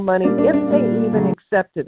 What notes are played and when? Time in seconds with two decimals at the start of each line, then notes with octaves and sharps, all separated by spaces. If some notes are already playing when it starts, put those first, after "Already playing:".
0.24 A#2 G3 A#3 D4 D5
0.38 D4 D5
0.53 D4 D5
0.68 A#2 G3 A#3
1.13 C#3 F#3 A3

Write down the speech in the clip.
money, if they even accepted